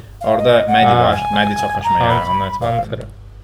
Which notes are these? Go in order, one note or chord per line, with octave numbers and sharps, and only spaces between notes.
F5
D#5
F#5
G#5
A#5
B5
F5